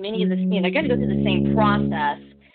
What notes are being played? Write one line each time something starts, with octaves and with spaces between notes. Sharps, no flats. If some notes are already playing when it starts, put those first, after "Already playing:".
F#3
C#2